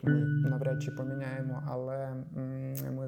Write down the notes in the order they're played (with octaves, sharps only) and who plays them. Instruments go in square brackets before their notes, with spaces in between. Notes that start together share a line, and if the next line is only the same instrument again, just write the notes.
[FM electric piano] B2 D3 F#6